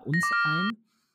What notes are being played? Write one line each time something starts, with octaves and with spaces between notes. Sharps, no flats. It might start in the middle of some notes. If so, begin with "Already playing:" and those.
A#6
D6
F6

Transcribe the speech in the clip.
uns ein?